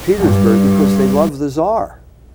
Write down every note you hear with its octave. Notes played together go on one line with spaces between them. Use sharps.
G2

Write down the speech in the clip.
Petersburg because they love the czar.